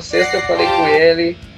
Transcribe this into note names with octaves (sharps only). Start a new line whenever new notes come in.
D5 F#5 A#6 C7
F4 G4 C5 G5 A5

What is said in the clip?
Sexta eu falei com ele.